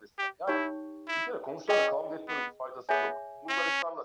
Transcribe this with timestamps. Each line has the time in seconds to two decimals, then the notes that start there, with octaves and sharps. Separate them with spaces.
0.18 G4
0.47 D#4 E4 G4 C#5 G5 C#6
1.08 E4
1.68 C#4 G#4 D#5 G5
2.28 B3
2.89 B3 G#4 C#5 E5 G#5
3.49 C#4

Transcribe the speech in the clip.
vesaire. Yani bir kere komşularla kavga etmenin bir faydası yok. Bulgaristan'da